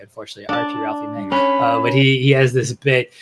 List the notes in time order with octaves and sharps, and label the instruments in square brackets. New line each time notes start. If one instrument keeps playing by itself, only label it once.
[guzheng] D4 A5
[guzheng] C#4 [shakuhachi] B5